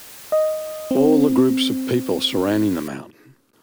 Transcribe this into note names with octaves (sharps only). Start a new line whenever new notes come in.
D#5
C4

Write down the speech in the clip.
All the groups of people surrounding the mountain,